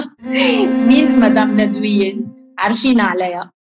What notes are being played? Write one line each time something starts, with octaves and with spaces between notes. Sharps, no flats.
A#3 C4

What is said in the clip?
مين مدام ندوية؟ عارفين عليها.